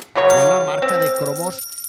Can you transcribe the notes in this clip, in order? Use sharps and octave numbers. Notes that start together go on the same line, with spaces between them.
C#3 F#3 C#5 C#6
C4